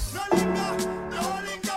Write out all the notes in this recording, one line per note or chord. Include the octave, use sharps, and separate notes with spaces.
D2 F#3 E5